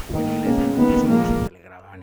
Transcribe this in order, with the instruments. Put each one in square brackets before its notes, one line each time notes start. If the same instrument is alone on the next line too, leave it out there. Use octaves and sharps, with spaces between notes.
[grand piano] D#3 A#3 D#4
[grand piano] B2 G#3 C#4 [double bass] A#3
[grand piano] D#3 A#3 D#4 [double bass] B3
[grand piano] A#2 F3 G#3 [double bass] A#3